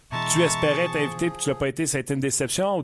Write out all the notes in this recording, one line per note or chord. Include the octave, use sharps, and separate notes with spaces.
B2 E3 G#3 E5 A5 A#5 C#6
F3 G#4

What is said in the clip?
tu espérais être invité puis tu l'as pas été, ça a été une déception ou